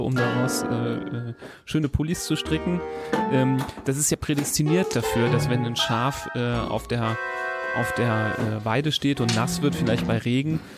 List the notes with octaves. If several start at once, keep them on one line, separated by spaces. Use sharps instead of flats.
A2 F#3 A#3 B3 D4 G4 F6 G#6
B3 G4 A#4 G5 A#6
D#2 D#4 E4
D#3
G3 A3 F#4 A4 A5 A6
F#4 G#4 A4
A4 B4 C5 G5 A5 A#5
A2 D3 D#3 F#4 G#5 C#6
E5 G#5 A#5 D#6 E6 G6
A#1 C#6
F#4 B4 C5 E5
F3 F#4
E2 G2 D#3 F3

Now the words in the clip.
um daraus äh, äh, schöne Pullis zu stricken. Ähm, das ist ja prädestiniert dafür, dass wenn ein Schaf äh, auf der auf der äh, Weide steht und nass wird, vielleicht bei Regen,